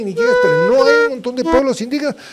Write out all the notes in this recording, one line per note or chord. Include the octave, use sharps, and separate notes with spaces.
A#4
B4
B4
A#4
E4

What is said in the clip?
Ni quién es, pero no hay un montón de pueblos indígenas,